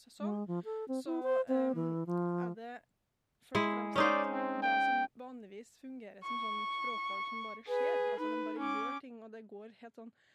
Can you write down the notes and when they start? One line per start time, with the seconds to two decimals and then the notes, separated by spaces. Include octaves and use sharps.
0.20 G#3
0.48 F3
0.65 A4
0.88 C4
1.06 E4
1.23 C5
1.48 C4
1.75 E3
2.06 F3
3.55 G#3 E4
3.96 C#4 D#4 C5 D5
4.30 C4
4.62 G5
6.24 C#6
7.68 G#4 B4
8.19 D#4 B4
8.58 C#4 D6